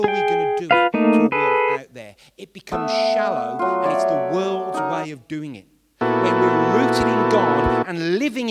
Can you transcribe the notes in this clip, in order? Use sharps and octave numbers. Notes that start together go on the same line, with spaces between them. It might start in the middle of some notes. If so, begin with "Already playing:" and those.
G#4 G5
F4 B4 F5
A3 A#3 D#4
G#4 A4 B4
A3 B3 E5
F#3 F4
C#5 D5 E5 C#6
D#4 A#4
A#2 B3 E4 F#4 A4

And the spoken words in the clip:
are we going to do it to a world out there? It becomes shallow and it's the world's way of doing it. When we're rooted in God and living